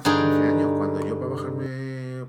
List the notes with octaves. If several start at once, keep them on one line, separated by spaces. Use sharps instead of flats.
G2 D3 D#4 G#4